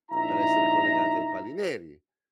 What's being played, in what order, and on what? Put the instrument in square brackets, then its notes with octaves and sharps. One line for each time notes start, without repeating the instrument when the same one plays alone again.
[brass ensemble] A#1 D#4 E4 E5 A#5